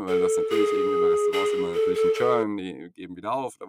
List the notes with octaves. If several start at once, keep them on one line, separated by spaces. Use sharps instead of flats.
A4
G#4
G#4
A4
A4
A4